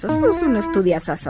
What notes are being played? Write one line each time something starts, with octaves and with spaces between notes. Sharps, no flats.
D#4
E4
F4
E4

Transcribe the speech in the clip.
Eso es un estudio.